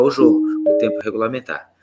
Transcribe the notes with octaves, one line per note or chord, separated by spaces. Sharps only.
D#4
G#4 D5